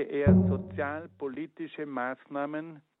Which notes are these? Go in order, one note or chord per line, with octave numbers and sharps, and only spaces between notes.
G2 F#3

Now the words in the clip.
er sozialpolitische Maßnahmen